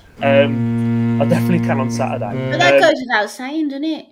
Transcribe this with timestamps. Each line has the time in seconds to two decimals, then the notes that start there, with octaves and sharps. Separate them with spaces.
0.18 A#2
2.31 C3